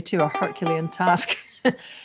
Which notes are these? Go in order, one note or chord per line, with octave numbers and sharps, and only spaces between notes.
G4
G4
G#4
G4
F5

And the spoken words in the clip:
to a Herculean task